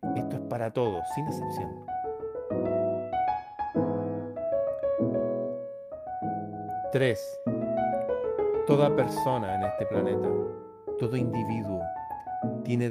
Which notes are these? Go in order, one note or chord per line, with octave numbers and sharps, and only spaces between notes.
G#2 E3 G#3 C#4 E4 F#5
D#5
G#5
F#5
A5
G#2 D#3 F#3 B3 G#5
A5
G#5
F#5
A4
A4
B4
G#2 F#3 B3 E4 D#5
E5
F#5
G#5
G#5
G#2 E3 B3 E4
E5
C#5
D#5
C#5
B2 G#3 B3 E4
C#5
D#5
F#5
G#2 E3 G#3 F#5
F#5
F#5
C#5
C#5
B2 A3 E4 D#5
E5
F#5
C#5
B4
A4
G#4
A4
D#3 G#3 D#4
A4
G#5
A5
G#5
F#5
D#5
C#5
G#2 F#3 B3 B4
A4
G#4
A4
G#4
A4
F#2 D#3 G#3 C#4 E4 B4
A5
G#5
E5
F#5
A5
G#5
F#5
B2 A3 D#4 D#5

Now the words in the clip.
Esto es para todos, sin excepción. Tres, toda persona en este planeta, todo individuo, tiene